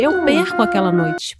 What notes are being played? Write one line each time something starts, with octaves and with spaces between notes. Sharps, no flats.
F#4 F#5
F4
F#4 F#5
F5
F4
D#4
F4 F#5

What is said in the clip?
Eu perco aquela noite.